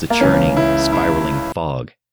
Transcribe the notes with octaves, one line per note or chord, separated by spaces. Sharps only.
A#3
C#2 C#3 E3 C#4
E4
E4